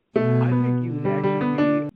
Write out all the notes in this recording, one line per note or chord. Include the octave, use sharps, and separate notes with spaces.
B2 A3
B3
D3
G3
G3
B3
D4